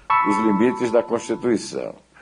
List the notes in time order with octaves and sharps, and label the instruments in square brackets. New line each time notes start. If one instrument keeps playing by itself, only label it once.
[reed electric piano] A5 B5 C#6 E6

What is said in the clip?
os limites da Constituição.